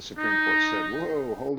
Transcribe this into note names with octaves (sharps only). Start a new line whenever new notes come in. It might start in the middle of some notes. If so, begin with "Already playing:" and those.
D#4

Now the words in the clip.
Supreme Court said, whoa, hold